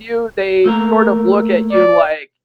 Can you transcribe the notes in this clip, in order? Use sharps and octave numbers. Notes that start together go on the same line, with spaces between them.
A3 A#3 A#4
D5